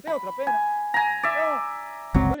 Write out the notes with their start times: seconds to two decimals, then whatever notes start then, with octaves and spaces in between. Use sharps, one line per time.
0.07 B5
0.47 G#5
0.94 G#5 A#5
1.23 D5 E5
2.14 G1 C#2 F#3 C4